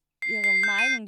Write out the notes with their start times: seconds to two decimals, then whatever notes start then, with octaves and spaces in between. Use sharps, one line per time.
0.22 C7
0.44 C7
0.63 G6
0.79 D#7